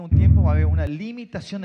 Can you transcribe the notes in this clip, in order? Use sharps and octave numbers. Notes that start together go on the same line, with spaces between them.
E2 G#2 D3